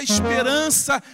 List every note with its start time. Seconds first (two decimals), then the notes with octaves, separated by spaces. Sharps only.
0.09 G#3
0.16 F2
0.23 A#3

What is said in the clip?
esperança